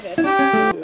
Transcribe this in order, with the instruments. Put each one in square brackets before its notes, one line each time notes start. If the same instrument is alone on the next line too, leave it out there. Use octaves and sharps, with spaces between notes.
[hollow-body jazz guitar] E4
[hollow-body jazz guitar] D4 [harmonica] G4
[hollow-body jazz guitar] C#4
A3